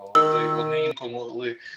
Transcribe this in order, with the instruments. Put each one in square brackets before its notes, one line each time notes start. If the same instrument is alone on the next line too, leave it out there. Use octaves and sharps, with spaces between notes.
[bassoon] D#3 [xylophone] E6